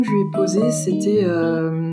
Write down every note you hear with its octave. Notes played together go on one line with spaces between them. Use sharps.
D#3 B5
G3 A#3 D#4 E5
C#5
D#3 D#5
G3 A#3 D#4
A#2
A#3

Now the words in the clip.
que je lui ai posée, c'était